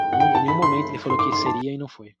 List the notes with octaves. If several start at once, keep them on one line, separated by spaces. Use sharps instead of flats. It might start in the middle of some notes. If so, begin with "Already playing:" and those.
Already playing: G5
F#5
G5
A5
B5
C6
C6
D6
C6
A5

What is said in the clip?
Em nenhum momento ele falou que seria e não foi.